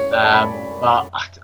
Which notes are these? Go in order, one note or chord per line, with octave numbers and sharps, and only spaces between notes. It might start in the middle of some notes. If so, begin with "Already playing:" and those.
Already playing: C#5
D5
A5
B5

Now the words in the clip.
Um, but I,